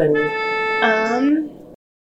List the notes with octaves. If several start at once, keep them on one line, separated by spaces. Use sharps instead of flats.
A4